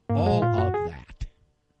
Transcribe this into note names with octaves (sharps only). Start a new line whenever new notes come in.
G#2 A#3
F#2
A#2 G#3
A#2 F4
G#2
F#2 F#4
G#4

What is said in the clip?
all of that.